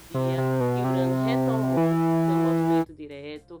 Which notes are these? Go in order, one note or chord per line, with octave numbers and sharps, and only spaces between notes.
C3
C3
B2
C3
E3